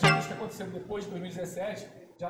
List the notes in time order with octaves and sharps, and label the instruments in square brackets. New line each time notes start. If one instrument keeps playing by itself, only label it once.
[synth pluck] D#3 G4 C#5 F5 E7